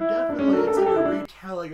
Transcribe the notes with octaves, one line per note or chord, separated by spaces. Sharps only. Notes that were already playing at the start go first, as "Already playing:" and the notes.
Already playing: E4
D4
C#4
D4
A4
A#4
A4
G4
A4
E4
D4